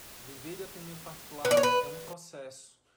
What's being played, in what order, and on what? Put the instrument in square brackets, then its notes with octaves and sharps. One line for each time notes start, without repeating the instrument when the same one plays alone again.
[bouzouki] B3
D5
C#5
B4